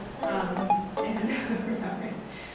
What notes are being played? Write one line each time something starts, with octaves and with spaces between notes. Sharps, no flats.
E4
B5
B3 F#4 D5
G#5
D4 A4 C#5
F3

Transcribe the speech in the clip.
Um, and, yeah, right.